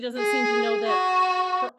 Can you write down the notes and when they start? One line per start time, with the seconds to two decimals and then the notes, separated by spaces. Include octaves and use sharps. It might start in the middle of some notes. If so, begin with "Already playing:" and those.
0.17 G#4
0.87 F#4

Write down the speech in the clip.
doesn't seem to know that her